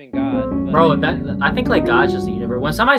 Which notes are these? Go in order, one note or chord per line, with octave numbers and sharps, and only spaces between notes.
A#2 C#4
B1 C4
F#2 C#4
G1
C#4
E2
F#1
G2
A1
E2 D4
D#4
F3 F4
F#4
G2
A1
A#2
A#1